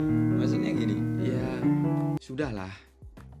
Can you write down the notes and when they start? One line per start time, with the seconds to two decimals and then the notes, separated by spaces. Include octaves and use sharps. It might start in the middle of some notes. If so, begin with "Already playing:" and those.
Already playing: D#3
0.09 A#2
0.31 F#3
0.53 B3
0.75 A#2
0.97 A#2
1.19 F#3
1.40 B3
1.62 D3 F3
1.84 E3 E4